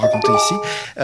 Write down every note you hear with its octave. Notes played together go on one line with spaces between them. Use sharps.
D#5
A5
G#4
G#5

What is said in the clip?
raconter ici,